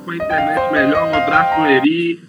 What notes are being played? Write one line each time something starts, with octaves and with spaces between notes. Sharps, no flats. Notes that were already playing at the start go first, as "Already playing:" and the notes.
Already playing: G2 C4
D#5
G5
F5
C5
D#5
D#5
F5
G5
A#5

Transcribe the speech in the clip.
com a internet melhor. Um abraço do Eri,